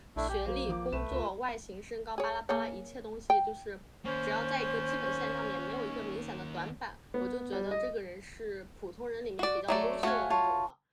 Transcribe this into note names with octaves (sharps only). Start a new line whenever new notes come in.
A#1 A3 D4 E4
G4 G#5 G6
F#3 A#3 F#4 C5
F3 F4 D6
B1 A3 B4 E7
C#2 F4 A#4
G#4 C#5
A#3 G#4 C#5
G5
D#3 A#3 C#4 C5
B3
G3
D#5
F#4 D5
F#3 A3 D5
A3 F#4 C#5 F5 G#5
F4 C#5 A5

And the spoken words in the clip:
学历、工作、外形、身高，巴拉巴拉一切东西，就是只要在一个基本线上面没有一个明显的短板，我就觉得这个人是普通人里面比较优秀的那种了。